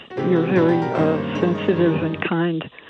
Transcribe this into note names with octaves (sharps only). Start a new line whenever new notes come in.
F#4
C3 E3 G#3 C4 G4
F#4
B2 F#3 B3 D4 F#4
G4
A#4
G2 D#3 G3 A#3 C#4 C5
G2 D#3 G#3 C#4 C#5
D#5
F#2 D#3 G3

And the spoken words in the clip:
you're very uh, sensitive and kind